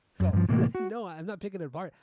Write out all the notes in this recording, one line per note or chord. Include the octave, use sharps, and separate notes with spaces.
F#2
G2 F3
A2 C3 E3 G#3 A#3
F#4